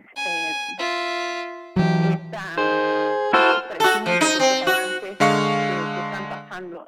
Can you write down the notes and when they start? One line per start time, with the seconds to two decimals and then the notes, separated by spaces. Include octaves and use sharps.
0.17 G#5
0.79 F4 E5
1.76 E3 F#3 G4
2.57 D#3 G#4 C5
3.33 E4 F#4 A4 C5 C6 F6
3.80 F#4 A4
4.06 F3
4.21 D#4
4.40 C4
4.67 F#4
5.20 D3 G#3 F5 C#6 C#7